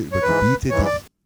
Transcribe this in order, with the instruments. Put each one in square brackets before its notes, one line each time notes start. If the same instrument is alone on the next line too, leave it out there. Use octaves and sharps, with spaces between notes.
[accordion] C#5
G#2 E3 B4
G#2 E3 C#5
D5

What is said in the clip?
über Gebiete, die ich